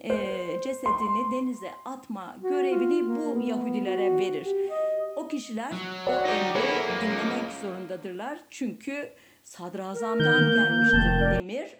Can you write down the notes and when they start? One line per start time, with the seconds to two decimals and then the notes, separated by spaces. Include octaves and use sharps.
0.10 C5
0.86 C6
2.43 F#4
2.70 F4
3.05 A#3
3.33 B3
3.86 F#4
4.44 G4
4.70 D#5
5.72 F#3
6.07 C#5 D5 F#5
6.25 D#4 G4
6.55 A#3 B3 E4 G#4 A4 C#5
6.90 F#2
7.10 C#2
9.96 A#4
10.20 D#3 G6
10.41 A#3
10.93 F1 D#3 A5
11.21 A#4 D5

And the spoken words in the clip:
e, cesedini denize atma görevini bu Yahudilere verir. O kişiler o emri dinlemek zorundadırlar. Çünkü sadrazamdan gelmiştir emir.